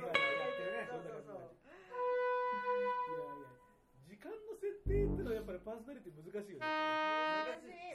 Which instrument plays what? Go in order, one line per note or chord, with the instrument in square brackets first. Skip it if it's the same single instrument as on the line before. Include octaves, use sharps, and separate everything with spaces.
[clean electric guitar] C#5
[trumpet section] B4
[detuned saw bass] G1
[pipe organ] D#4